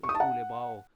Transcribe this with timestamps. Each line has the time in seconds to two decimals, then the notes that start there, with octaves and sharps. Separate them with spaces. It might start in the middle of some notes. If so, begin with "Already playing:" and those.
0.03 C#6
0.09 D#6
0.15 A5
0.20 F#5